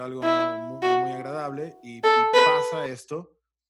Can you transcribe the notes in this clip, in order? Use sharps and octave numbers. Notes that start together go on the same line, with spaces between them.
E4
F#4
A4
B4